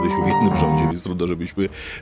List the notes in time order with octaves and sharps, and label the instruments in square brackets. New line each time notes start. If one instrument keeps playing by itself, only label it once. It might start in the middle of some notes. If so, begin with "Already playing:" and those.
Already playing: [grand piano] G3 B5
A#5
D3
A#5
D#2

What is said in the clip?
Byliśmy w jednym rządzie, więc trudno, żebyśmy